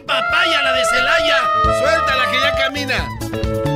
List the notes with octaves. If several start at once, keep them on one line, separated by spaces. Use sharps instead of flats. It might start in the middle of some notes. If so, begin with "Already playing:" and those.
E5
F5
E5
F5
E5
F5
F5
E5
E5
D#5
E5
E5
D#5
D5
D#5
E5